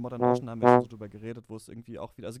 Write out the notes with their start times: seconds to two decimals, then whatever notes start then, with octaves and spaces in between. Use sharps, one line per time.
0.21 B2
0.63 B2